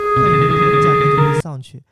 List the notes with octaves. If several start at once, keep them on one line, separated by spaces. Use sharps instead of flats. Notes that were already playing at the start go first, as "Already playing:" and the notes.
Already playing: G#4
C3
C#3
D3
D#3
E3 G#4
D3
C#3
D3
C#3
D3 A#4